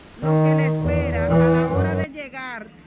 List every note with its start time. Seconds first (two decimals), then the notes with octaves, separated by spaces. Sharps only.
0.23 D#3
0.82 E2
1.28 E3
1.73 F#2